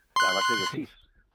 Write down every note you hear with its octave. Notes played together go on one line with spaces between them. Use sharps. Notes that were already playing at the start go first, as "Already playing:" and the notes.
C6 F#6